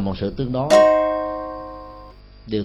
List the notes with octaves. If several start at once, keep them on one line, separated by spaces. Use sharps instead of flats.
D#4 F#4 C5 C#6